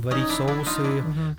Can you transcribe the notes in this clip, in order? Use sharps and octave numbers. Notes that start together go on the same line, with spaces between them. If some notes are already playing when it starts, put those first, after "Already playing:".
C#4 D#4
D4 E4
D4 E4
D#4 F4
D4 E4